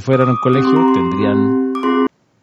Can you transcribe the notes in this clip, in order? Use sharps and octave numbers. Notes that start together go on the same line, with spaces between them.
D#6
D6
C4 G4 D6
C6
A#5
C6
C4 G4
D6
C4 F4 G#4 C6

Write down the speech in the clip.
fuera en un colegio, tendrían,